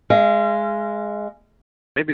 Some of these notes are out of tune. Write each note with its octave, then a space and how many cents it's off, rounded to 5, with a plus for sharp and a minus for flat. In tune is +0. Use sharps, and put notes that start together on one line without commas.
G#3 +0 F5 -40